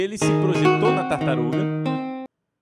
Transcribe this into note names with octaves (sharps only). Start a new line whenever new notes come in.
D#3 G#4
D#3 G#4
F#4
C4 F#4
D#3
D#3
C4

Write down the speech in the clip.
ele se projetou na tartaruga